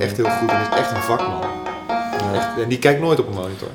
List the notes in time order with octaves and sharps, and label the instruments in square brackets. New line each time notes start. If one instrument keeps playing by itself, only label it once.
[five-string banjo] A#3
A#3
A#3
C#5
F#3
D#4
D#4
A#3
G#4
A#3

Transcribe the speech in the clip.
echt heel goed en is echt een vakman. Ja. Echt, en die kijkt nooit op een monitor.